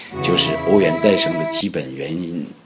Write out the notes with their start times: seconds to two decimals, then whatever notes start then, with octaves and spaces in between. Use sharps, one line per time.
0.12 E2 C#3 E3 F#4
0.44 E4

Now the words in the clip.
就是欧元诞生的基本原因。